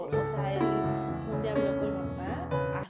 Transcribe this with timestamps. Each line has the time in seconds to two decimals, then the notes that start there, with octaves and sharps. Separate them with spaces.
0.12 C#2 A4
0.36 C#3
0.56 F#4
0.61 A3 E4
0.84 C#2
1.09 E2
1.32 C#3
1.55 A3 C#4
1.80 E2
2.03 E1
2.27 E2
2.51 C#3 B4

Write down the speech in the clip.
o sea, él un día habló con mi mamá a